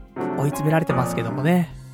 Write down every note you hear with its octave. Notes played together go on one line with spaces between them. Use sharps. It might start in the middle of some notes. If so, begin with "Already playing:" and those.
C3 F3 F#3 A3 D4
C#4 G#5 C6
F2 A#2 F3 C#5 D5 D#6
G2 C3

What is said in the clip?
追い詰められてますけどもね。